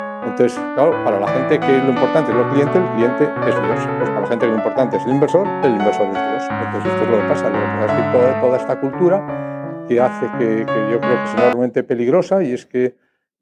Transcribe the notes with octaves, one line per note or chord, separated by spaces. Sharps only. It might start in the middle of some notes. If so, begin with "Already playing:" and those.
Already playing: G#3 C#5
B3
D4
A2 B4
E3 D5
B3 F#5
D4
B2
A3
C#4
B2
D5
C#5
B4
A4
C#3 G#4
A4
B4
G#3 A4
B4
D4 C#5
E5
C#3 G#5
A5
C#3 G#5
A5
F#3 A5
G#5
A3 F#5
C#4 F#5
G#2
F#3
C#4
G#2
D3 E5
A3
C#4
D3
C#3 D5
E3
G#3
C#3
C#3 C#5
G#3 C#5
B3 E5